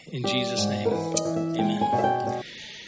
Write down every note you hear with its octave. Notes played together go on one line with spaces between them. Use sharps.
G3 G4
G#2
A#4
E3 B4
D#5
E3
E5
G#3 G5
G#5
B2
E5
G5
B2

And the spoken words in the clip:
In Jesus' name, amen.